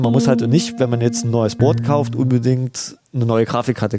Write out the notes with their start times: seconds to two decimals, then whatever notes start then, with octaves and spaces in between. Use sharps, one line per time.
0.04 A#3
1.60 A#2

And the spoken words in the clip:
Man muss halt nicht, wenn man jetzt ein neues Board kauft, unbedingt eine neue Grafikkarte